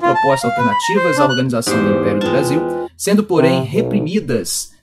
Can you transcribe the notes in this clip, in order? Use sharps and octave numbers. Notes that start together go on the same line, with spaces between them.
F4
A5
A#5
F5
B4
B5
A#5
C5
D4
F#6
E2 G#2 G4 C5
E2 G#3 F4 B4 G5 A5
C3
B1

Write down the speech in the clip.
propostas alternativas à organização do Império do Brasil, sendo, porém, reprimidas